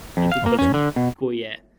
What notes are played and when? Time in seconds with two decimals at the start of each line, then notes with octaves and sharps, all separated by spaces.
0.17 F2
0.32 F5
0.46 A#3
0.59 C#4
0.74 D3
0.96 B2